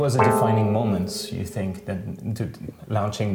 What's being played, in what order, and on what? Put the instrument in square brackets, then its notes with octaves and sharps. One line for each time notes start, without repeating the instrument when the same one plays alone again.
[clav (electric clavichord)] G#3 A3 G4 A4 C5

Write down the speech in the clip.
was a defining moment you think that launching